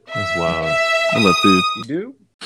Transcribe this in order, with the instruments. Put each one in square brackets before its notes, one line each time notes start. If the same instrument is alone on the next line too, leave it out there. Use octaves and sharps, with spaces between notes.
[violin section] E5
E5
D#6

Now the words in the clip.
that's wild. I love food. You do?